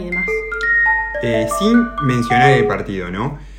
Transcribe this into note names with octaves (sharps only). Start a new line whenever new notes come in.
C7
A4
F6
A#6
A5
D5
E5
D6
F#6
D6
F#5
G#4